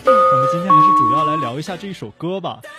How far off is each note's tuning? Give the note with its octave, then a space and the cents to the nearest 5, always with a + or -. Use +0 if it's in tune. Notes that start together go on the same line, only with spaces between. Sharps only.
C5 +0 D#6 -5
D#4 -25 C#6 +0